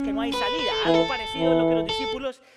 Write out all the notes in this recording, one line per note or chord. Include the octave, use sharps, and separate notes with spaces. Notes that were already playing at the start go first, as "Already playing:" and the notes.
Already playing: C#4
B4
B4
A4
E3 G#4
A4
E3
A4